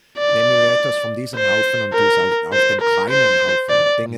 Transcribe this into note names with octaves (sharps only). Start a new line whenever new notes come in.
D5
C5
A#4
C5
A#4
C5
D5